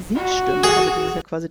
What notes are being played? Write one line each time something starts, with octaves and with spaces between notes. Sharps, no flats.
F#4
G#4